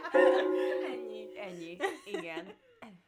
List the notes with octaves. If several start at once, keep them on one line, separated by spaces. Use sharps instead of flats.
D#4 F4 F#4 C5 C#5 G#5